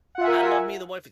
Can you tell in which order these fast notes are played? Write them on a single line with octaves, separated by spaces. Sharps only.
F#5 F4 E5 G#5 A#4